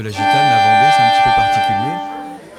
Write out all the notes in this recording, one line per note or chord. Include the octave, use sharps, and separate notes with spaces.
D4 G5